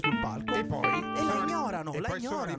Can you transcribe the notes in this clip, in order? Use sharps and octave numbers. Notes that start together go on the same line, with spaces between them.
A4
A2 A#4
D4 A4
A3 G4
F4
G4